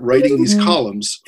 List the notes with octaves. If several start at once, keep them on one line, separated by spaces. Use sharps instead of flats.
G4
C5
G#4
E4
G#3